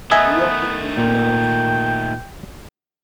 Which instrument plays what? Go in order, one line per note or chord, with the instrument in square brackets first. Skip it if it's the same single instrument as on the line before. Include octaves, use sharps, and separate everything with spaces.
[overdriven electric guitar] D#3 A3 [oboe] B3 [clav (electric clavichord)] D#5 E5 G#5
[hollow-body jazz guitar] A#2 A#3 [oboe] G5